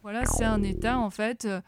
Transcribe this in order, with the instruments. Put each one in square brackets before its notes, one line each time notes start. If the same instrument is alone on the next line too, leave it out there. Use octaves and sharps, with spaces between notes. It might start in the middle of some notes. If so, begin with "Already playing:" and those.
[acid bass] D#1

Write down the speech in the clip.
Voilà, c'est un état en fait